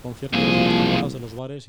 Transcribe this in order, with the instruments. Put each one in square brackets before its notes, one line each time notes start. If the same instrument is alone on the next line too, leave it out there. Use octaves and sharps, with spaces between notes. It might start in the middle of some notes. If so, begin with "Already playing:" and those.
[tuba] C2 [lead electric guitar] F#2 G#4 [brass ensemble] F3 [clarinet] A#3